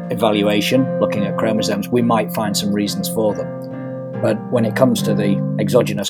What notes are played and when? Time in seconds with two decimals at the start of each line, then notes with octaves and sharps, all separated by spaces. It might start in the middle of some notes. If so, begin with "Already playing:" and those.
Already playing: F3 A#3 D4
0.31 F3 A#3 D4
0.72 C3 F3 C4
1.15 C3 F3 C4
1.57 F3 D4
2.00 F3 D4
2.43 C3 F3 D4
2.85 C3 F3 D4
3.28 C3 A#3 D4
3.71 C3 A#3 D4
4.13 A#2 G3 A#3
4.55 A#2 G3 A#3
4.97 D3 G3 C4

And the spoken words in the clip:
evaluation, looking at chromosomes, we might find some reasons for them. But when it comes to the exogenous